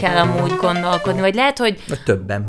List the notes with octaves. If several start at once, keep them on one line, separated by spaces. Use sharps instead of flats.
D3
B2
C#3
F#4
A3
F5
D5
C3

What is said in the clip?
kell amúgy gondolkodni, vagy lehet, hogy Vagy többen.